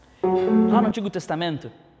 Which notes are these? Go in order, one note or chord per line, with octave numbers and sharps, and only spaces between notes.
F#3
A3
G#3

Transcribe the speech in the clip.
Lá no Antigo Testamento,